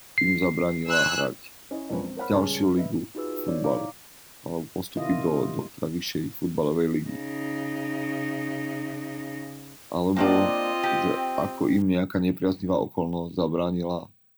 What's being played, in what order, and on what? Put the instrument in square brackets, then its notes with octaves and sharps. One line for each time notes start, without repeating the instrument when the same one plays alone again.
[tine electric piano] C7
[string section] G#5 E6 F#6
[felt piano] C#4 E4 D#5
E1 A#1 F3 F#3 C#4 B4
C4
A#4 C5 C#5 F#5 B5 F6
D#1 C#3 G3 G#3 C#4 A5
B4 D#5 E5
[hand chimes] D#4 F4 F#4 G#4 B4 E6
D#4 E4 C#5 D5
F5 A#5 D6
[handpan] C3 D#3 E4 F4 D#5
[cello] C#3 D#4
[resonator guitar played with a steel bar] A#3 D4 D5 [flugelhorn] C4 [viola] F4 D#5
[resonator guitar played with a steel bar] G4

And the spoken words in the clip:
im zabranila hrať ďalšiu ligu futbalu alebo postúpiť do, do teda vyššej futbalovej ligy. Alebo že ako im nejaká nepriaznivá okolnosť zabránila